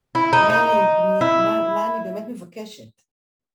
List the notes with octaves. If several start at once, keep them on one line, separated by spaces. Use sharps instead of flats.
E4
D#4
D#4
E4